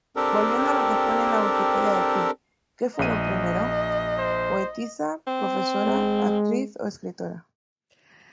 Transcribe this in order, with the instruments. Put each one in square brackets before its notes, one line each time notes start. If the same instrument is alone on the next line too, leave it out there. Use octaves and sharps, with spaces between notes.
[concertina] C4 D4 G4 A4 A#4
[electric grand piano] A#1 D#7 [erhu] D#5
[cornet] C5
[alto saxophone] C4
[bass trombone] G#3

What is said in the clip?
Volviendo a lo que pone en la Wikipedia de ti, ¿qué fue lo primero? ¿Poetisa, profesora, actriz o escritora?